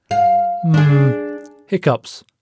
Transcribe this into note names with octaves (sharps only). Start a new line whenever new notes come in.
F5
D4 G#4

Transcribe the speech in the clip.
Hmm, hiccups,